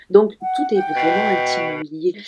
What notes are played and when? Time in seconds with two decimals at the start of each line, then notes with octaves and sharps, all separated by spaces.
0.42 F#5
0.75 G5
0.96 B2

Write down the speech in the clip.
Donc tout est vraiment intimement lié.